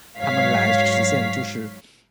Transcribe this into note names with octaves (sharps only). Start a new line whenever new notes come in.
G#2 F#3 C#5 F5 B6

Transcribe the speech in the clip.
他们来实现就是。